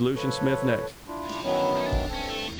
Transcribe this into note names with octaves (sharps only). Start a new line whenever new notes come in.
F3 A4 B4 C#5
D4 E4 F4
D#3 F#3 B3 C#4 E4
G2 C4 A4